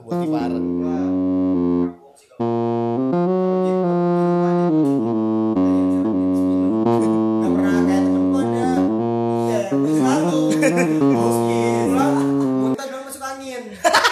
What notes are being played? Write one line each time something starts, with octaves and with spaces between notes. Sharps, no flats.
F3
D#3
F2
F#2
F2
A#2
C3
F3
F#3
F3
D#3
C#3
A2
A#2
A2
F#2
A2
F#2
A2
A#2
A2
F2
F#2
F2
F#2
A#2
F2
F#2
A2
A#2
C#3
D#3
C3
D#3
F3
D#3
F3
D#3
C#3
A#2
F#2
C#3
C3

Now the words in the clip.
Buat parah. Gua nggak pernah bohong sih kalau. Kalau jackpot pun di rumah jackpot ya jackpot. Ditanya bisa main dia habis minum. Nggak pernah kayak temen gua ada item gua selalu. Bos minum pulang muntah dulu masuk angin.